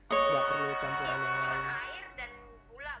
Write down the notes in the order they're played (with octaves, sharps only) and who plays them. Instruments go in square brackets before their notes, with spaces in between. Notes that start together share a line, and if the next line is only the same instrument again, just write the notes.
[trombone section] D#2 C#3 F#4 [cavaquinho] C#5 D#5